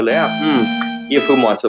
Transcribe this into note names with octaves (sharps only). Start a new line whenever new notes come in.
E3 A3 G5
A#3
E4 G#4 E5